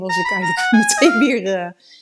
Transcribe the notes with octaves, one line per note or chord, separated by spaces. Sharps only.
A#5
B5
A#5
F#5
G#5
G#5
D#5
F5